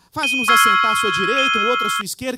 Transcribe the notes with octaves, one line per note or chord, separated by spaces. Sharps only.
D#7 G7
C#6 E6 F6 G#6 C7 G7
D#7 G7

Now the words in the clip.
Faz-nos assentar à sua direita, um outro à sua esquerda.